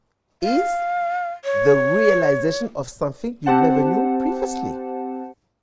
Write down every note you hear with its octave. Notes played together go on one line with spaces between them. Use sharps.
F5
C#5
C4 G4 C5 F#5 A5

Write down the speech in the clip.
is the realization of something you never knew previously.